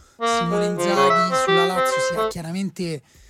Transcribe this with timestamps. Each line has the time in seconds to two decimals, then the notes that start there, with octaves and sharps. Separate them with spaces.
0.22 A#3
0.51 G#3
0.78 F3
0.96 C#3
1.10 E5
1.31 C4
1.47 G4
1.76 C4
1.91 C5
2.17 A3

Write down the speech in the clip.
Simone Inzaghi, sulla Lazio sia chiaramente